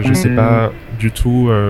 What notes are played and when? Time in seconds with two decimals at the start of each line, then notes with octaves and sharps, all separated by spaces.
0.05 C3
0.14 F#3
0.24 B2